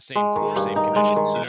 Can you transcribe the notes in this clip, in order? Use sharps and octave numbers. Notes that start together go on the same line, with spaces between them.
G#3
D#3
G2
D#4
G#3
D#3